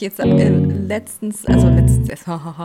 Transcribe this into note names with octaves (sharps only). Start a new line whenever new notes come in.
F#2 D3 F#3 A#3 C#4
C#2 B2 F#3 A3